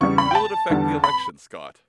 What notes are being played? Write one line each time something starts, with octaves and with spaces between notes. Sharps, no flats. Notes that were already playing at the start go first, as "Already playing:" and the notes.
E2 C#3 G3 C#6
B5
G5
A5
E2 D3 G3
B5